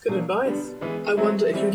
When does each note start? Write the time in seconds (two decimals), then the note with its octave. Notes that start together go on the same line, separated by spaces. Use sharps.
0.08 B2 F#3 A#3 D4
0.45 D3 G3 B3 D4
0.81 E3 G#3 B3
1.17 F#3 A3 C4 E4
1.53 E3 G3 C4 E4